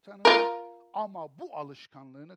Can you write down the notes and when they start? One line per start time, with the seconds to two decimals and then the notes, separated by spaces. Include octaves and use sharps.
0.25 F4 A#4